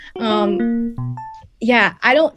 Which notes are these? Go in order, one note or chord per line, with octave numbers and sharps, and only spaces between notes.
F#4
F4
A#3
B2
A5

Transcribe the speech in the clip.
Um, yeah, I don't.